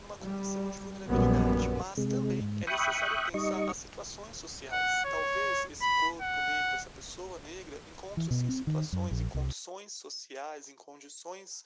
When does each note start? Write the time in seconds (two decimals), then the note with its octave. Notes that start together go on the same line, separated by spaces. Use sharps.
0.22 G3
1.08 A#1 F#2 G3 B3
1.98 C3 G#3
2.41 G#2
2.67 E5 G5 B5 C#6 D#6 F#6
3.34 G3 D#4 D#5 C#6
4.72 F#5
5.05 C#5
5.81 B5
6.21 F#5
8.17 E3
8.31 B2
8.49 C4
8.67 D#3
8.93 F#2
9.11 A#1
9.35 C2